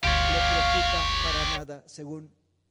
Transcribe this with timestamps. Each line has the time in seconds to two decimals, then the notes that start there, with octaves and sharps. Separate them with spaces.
0.04 G1 D2 G4 C#5 F5 C6